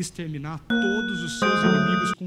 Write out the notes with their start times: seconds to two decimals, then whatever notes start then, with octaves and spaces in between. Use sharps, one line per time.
0.70 A#3 F#6
1.42 G#3 C5 D#6 G6 D7
1.63 F#3 A3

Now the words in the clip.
exterminar todos os seus inimigos com